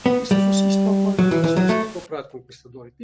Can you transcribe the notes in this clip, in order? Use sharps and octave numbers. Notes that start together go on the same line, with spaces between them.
B3
G3
F#3
E3
E3
F#3
A3